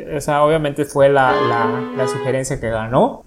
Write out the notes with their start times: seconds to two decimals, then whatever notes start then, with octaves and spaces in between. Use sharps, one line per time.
1.24 D4 G#4 D5 C6
1.58 B3 A4
1.96 G#4 B4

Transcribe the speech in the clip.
sea, obviamente fue la, la, la, sugerencia que ganó.